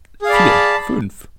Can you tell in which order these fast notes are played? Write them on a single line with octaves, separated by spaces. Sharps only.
G#4 F5 D5 B5 A5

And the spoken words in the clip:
vier, fünf.